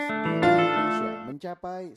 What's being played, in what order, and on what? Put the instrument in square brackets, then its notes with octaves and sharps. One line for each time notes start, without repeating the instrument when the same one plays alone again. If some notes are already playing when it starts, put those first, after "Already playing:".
Already playing: [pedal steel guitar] D4
A3
E3
[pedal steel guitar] D4 [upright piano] F4
[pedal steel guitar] A4
A3